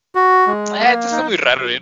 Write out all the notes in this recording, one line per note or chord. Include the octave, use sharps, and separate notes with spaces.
F#4
G#3
A#3
D#4